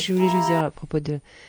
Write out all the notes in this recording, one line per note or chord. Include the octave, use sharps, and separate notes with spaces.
A#3 E4 G4 A#5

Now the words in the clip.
je voulais juste dire à propos de,